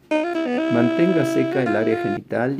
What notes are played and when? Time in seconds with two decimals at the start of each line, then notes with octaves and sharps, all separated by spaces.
0.11 D#4
0.24 F4
0.35 E4
0.47 B3
0.58 E4
1.53 F#4
1.66 F4
1.79 E4
1.91 F4